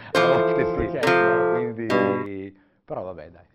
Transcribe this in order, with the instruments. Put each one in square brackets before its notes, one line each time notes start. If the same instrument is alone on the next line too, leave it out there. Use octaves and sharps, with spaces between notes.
[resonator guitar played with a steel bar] E3 F3 C5 [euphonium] A4
[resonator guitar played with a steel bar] C3 F3 [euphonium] A4
[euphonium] G2 [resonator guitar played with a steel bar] B2